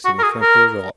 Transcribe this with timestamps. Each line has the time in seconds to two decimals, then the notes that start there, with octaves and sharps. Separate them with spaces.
0.05 F#4
0.19 A#4
0.23 G#4
0.42 A#4